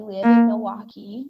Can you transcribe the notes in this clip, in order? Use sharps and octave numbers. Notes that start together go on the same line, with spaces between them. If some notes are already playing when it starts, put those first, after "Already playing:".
A#3